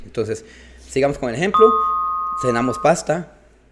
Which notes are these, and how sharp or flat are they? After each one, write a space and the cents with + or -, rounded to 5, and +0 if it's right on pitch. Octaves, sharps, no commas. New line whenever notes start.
C6 +45 D#6 +0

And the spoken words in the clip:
Entonces, sigamos con el ejemplo. Cenamos pasta,